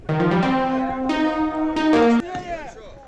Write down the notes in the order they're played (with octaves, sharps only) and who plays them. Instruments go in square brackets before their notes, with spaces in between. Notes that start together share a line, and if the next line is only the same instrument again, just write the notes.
[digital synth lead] D#3
F3
G3
C4
D#4
D#4
A#3